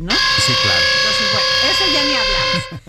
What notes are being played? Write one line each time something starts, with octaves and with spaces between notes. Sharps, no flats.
C5 C#5